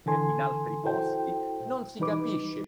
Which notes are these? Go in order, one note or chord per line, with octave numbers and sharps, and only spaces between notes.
D3 E3 A4 G#5 C6
E4 F#4 A4 C5 G5
E3 G3 D#4 B4 D6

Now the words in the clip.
eh, in altri posti, non si capisce